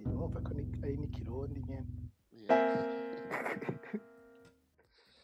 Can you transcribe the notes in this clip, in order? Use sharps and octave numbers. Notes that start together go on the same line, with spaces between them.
A#1 E2 G#2 B2
A#3 C4 E5 G#5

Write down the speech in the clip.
urumva ko ari n'ikirundi nyine reka